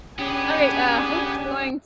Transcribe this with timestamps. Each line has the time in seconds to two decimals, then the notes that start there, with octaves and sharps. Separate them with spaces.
0.19 B3 C#4 D4 G4 G#4 G#5